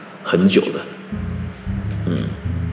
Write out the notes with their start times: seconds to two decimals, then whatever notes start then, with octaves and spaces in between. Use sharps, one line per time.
1.12 B1 F2 F3 G#3
1.66 F1 B1 G2
1.83 D2 G#2 F3
2.45 F2 A#2 E3 B3